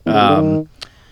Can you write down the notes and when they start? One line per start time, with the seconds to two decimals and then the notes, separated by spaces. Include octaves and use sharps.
0.06 E2
0.14 C#3
0.21 B2
0.29 D3
0.36 D#3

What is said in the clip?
Um,